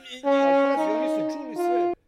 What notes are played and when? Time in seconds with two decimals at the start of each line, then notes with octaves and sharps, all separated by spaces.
0.25 C#4
0.77 D#4
1.56 F4